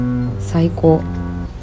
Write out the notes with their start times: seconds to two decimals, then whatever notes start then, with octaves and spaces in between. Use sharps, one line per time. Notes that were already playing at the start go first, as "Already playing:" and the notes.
Already playing: B2
0.29 G2
0.85 F2